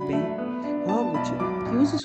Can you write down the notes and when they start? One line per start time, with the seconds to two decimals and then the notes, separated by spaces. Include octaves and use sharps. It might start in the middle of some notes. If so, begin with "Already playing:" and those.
Already playing: F#3 D4 B5
0.13 A3
0.38 B3
0.64 D4
0.89 B3 A5
1.14 B1 B5
1.40 F#3 D6
1.65 A1